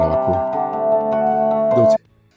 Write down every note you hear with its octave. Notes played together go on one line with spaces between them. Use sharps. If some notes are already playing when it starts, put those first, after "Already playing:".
Already playing: C3 D4
G3
G3
D3
A3
A3
D3 F#4
A3
A3
A3 C5